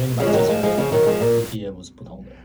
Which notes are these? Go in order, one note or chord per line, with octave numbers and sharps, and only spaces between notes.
C#3 F3
G#3
D#3 F#3
F3 G#3
F3 G#3
C#3 F3
D#3 F#3
F3 G#3
A#2